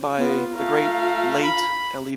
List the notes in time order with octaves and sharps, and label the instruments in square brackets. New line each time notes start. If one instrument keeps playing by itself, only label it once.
[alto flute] B3 [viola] F4
[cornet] A3 [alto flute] F4 [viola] F5 A#5
[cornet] B5